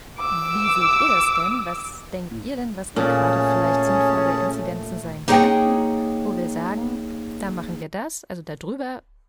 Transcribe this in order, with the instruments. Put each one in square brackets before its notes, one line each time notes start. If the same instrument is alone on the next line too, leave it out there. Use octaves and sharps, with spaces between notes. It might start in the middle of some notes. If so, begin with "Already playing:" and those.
[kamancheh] D6 E6
[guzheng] A#2 [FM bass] A3 [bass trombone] C#4 [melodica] G#4 A5
[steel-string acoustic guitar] A#3 D#4 G#4 C#5 F#5 G5